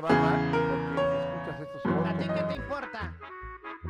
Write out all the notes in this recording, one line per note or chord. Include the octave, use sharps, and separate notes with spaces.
E2 C#3 E3 G#4
A#4
C#5
F#2 E3
D#5